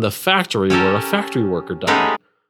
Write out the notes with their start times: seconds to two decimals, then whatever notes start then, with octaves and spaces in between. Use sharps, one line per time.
0.70 C#4 G4 A4 A#4
1.87 G#3 A3 B3 C#4 D#4 G4